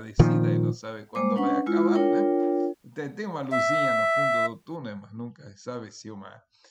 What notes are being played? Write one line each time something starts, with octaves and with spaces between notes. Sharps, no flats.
A#2 D#3 F3
G3 G#3 A#3 C5 D6
C#4 D4 B4 F#5 C#6
G#3 E4 F4
D4 F4 A#4 C#5 G5
E5